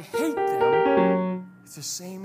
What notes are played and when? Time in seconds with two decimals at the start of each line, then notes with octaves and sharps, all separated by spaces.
0.14 A#4
0.37 G4
0.61 A#4
0.73 G4
0.85 C#4
0.97 F#3